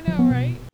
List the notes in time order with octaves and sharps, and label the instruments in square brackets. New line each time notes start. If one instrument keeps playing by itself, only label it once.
[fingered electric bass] F3
B3
B2